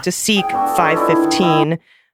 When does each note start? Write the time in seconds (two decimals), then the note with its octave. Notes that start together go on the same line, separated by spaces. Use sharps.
0.36 G#4 G5
0.52 B3 D4 F#4 A4
0.80 D#4 F4 C#5
0.95 D4 E4 G#5
1.21 D#3
1.42 E4 D#5 G5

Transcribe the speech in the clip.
to seek 515